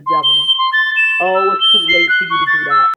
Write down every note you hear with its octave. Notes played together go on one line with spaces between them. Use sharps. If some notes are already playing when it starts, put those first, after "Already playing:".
C6
G7
C6
A6
E7
E6
G7
C7
F#6
C#6
A6
E6